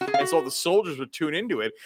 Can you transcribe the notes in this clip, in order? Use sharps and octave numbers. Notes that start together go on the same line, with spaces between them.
F#4
G#4
F5
F#4